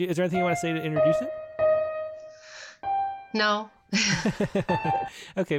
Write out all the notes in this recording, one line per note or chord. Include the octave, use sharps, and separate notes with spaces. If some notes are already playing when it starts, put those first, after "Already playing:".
F5
D#5
D#5
G5
A5
G5